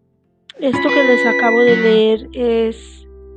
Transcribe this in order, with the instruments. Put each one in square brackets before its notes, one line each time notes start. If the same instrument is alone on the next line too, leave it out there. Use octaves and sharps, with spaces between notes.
[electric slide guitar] C#4 F4 C#5 [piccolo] B5
[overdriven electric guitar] B4 [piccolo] B6
[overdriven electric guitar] F#3